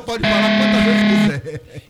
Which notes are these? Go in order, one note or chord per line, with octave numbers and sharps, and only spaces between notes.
G#3 E5